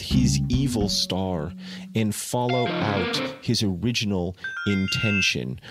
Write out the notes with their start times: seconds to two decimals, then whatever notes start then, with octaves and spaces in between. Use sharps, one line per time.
0.11 C#2 G3
0.53 B3
0.81 F#3
2.50 F5
2.67 F3 D#4
2.80 C#3 G#3
2.96 A#3 B3
3.15 D3 C4
4.44 G6
4.57 F6
4.70 C7
4.88 F7
5.02 E7
5.15 E7